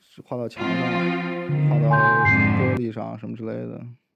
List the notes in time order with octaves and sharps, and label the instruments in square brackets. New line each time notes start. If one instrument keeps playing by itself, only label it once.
[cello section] F3 C4 F4
[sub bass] D3 [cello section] D#3
[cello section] B2 [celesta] G#5 C6 G6
[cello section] F2 D3 G#3 [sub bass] G#2 [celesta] C7